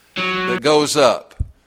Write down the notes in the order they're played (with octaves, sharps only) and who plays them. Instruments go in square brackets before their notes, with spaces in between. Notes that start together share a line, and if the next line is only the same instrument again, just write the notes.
[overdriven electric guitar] F#3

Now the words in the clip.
that goes up